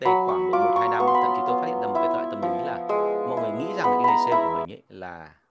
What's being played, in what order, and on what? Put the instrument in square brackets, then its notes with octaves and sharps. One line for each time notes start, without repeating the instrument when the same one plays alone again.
[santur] F#3 B5
C#6
F4 D6
C#6
B3 C#6
C6
B5
C6
B3
E4
F3
G#3
E4
B3 B5
A#5 B5
E4 B5